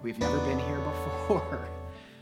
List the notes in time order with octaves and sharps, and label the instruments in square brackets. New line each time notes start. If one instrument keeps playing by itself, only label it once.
[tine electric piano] E2 D5 F#5 [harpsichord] B3 D4 B4 [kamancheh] D#4 F#4
[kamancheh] A4 C#5